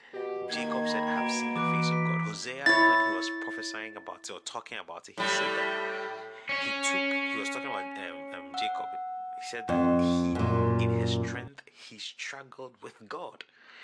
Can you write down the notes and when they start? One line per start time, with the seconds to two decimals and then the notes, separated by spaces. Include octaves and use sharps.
0.14 B2 G4
0.50 D#3 A#3 G#6
0.85 B5 A#6
1.17 B2 A#5 D7
1.56 E3 D6 F#6 D7
1.92 B6
2.66 E4 C#5 A6
5.18 A2 G3
6.49 C#4 C#5
8.54 F#5 E6
9.69 F2
10.35 F#2 A#2